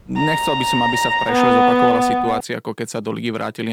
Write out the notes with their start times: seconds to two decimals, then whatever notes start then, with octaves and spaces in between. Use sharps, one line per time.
0.17 A#5
1.31 B3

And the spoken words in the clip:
Nechcel by som, aby sa v Prešove zopakovala situácia, ako keď sa do ligy vrátili